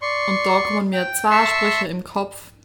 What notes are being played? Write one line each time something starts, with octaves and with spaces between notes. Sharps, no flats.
D5 C6 C#6
G5
E5 A5 C6 C#6 E6